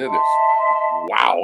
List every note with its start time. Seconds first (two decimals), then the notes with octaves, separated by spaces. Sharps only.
0.04 D#5 E5 A5 C6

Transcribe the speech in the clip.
it is wow!